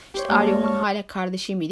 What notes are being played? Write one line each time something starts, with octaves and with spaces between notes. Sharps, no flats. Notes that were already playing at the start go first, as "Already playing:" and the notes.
G4 C5 C#5
G2 G#3 A#3 A5
A#4 C#5
A5 C#6 F6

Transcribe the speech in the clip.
İşte Arya onun hala kardeşi miydi?